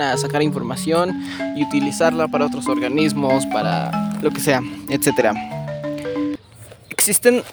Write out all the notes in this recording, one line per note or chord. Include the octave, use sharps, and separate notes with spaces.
D3 G#4
F#3
F#3
C#4
C#4 E5
A5
G#3
G#5
B3
B3
D4
G#3
C#4 E5
F#5
E3
G#5
G#3 G#5
C#4
D4
D4
A5
A3 G#5
F#5
D3 E5
D5
D4 D5
B4
D4